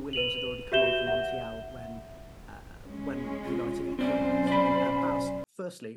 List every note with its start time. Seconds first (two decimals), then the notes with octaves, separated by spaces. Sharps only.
0.13 B4 D#7 F7 F#7
0.72 F#4 G4 E5 G6 E7 G7
1.07 E5 F#5
2.86 G#3 C#4
3.45 F4
3.99 B2 F#3 C4 C#4 C5 D5
4.47 D5 B5